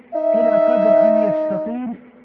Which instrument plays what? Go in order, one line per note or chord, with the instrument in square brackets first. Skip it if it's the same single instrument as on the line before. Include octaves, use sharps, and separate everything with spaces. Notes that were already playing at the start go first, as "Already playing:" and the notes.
[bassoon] D#4 [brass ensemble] E5